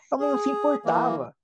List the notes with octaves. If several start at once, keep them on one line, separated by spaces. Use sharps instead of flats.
G#4
E3 A#3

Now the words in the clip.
Ela não se importava,